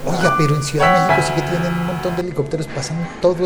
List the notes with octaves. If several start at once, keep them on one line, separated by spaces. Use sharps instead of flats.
D6 F#6
C#5 F#5 G5 E6 B6
D2 E5 G#5 B6